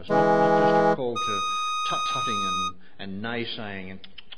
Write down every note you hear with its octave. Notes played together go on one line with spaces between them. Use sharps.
E3 G#3
D#6